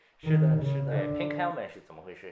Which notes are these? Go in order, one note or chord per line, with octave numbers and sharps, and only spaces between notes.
D#3
C#3
D3